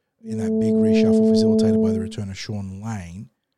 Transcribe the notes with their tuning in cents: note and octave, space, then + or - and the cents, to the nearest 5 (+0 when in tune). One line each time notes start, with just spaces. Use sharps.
A3 +0